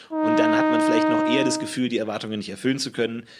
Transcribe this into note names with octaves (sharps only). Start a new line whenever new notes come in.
D#4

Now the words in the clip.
Und dann hat man vielleicht noch eher das Gefühl, die Erwartungen nicht erfüllen zu können,